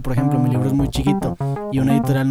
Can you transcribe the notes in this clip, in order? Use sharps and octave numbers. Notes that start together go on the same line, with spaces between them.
D3
G#2
A1
B1
G3
F2
C#3
G#3
A1
A#3
C3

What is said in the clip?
por ejemplo, mi libro es muy chiquito y una editorial